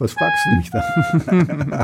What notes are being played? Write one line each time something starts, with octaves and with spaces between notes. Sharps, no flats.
G#5
F5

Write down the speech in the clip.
Was fragst du mich da?